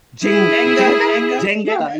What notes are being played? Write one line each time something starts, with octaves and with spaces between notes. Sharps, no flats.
E4 G#4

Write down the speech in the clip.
Jenga, Jenga, Jenga, Jenga. Jenga.